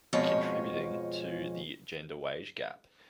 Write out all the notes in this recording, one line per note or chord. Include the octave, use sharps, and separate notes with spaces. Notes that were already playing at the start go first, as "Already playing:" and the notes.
F2 B2 F3 G#3 C#5